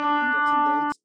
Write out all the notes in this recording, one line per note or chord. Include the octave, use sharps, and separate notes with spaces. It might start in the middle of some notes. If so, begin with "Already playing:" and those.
Already playing: D4